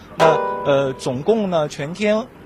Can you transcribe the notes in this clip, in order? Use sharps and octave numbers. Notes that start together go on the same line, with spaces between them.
G3 G#3 A#3 B4